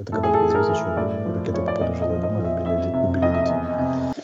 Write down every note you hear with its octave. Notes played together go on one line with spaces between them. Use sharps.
A2 A4
G#4
A4
E3
A4
A#4
E3
G#4
A2 D5
F3
F3 C#5
D5
A#2 D#5
D#5
F3
D#5
F3
E5
F2 E5
C3 E5
F2 D#5
E5
E2 D#5
C3